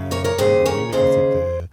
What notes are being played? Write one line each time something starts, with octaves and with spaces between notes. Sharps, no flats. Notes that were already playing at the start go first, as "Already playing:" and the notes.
Already playing: F#2 C#3
A#4 C#5
A#4 C#5
D#2 C#3 G#4 C5
A#4 C#5
D#2 C#3 G#4 C5